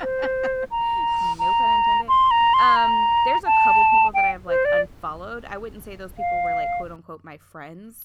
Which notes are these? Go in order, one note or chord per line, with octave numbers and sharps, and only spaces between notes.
C5
A#5
A#5
C6
A#5
C6
A#5
A5
G5
C5
D5
F5